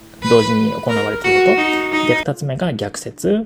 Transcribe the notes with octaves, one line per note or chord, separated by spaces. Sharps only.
B4
A#4
F#4
D#4
D#4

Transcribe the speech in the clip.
同時に行われていること。で、二つ目が逆説。